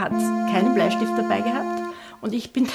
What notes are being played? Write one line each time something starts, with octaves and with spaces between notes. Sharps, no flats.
A3 F4